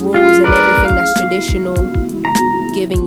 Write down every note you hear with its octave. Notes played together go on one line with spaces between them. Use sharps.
F4 F5
A#4 B4 D5
F5
A#5